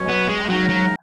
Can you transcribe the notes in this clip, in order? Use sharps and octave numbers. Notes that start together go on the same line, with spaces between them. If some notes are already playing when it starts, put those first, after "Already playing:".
Already playing: B2 F#3 C#4
B3
G#3
C#3 F#3 G#3 D#4 A#4
F#3